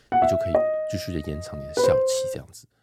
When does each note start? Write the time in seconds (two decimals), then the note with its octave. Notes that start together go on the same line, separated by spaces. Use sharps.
0.12 F#5
0.22 E5
0.55 D#5
1.77 B4
1.84 C5